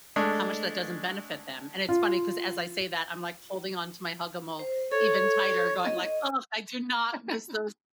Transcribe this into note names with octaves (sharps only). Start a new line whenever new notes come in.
G#3 A3 D4
F4
C5
A4 C#5
D#5